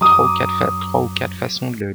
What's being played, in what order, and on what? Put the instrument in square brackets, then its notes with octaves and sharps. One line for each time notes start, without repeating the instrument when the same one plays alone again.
[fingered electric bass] F#2 F#3 [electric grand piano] A#5 D#6 [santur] D6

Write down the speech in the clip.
trois ou quatre trois ou quatre façons de le-